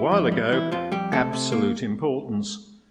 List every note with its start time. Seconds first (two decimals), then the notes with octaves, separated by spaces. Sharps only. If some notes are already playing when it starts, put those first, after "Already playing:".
Already playing: E4
0.12 F2
0.32 G3
0.52 E3 E4
0.72 F2 F3 F4
0.92 F2 G3 G4
1.12 C3 A3 A4
1.33 C3
1.52 A#3